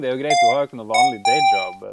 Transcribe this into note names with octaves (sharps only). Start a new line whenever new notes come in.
F5
F#5
G5